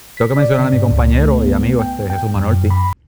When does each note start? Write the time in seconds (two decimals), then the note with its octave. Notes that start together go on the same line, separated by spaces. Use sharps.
0.17 B6
0.36 D5
0.59 C#3
0.73 G#2
0.91 C#2
1.19 A3
1.39 B3
1.80 G5
2.10 G5
2.35 F#2
2.70 B5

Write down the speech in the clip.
Tengo que mencionar a mi compañero y amigo este, Jesús Manolti,